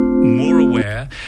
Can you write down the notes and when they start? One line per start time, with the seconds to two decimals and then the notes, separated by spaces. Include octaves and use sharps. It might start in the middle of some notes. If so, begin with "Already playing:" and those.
Already playing: A3 C4 D4 F4 C5
0.45 A3 C4 F4